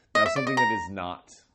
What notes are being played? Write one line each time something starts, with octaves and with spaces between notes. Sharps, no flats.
D#5
E5
D5
D#5
A#5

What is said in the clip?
Now, something that is not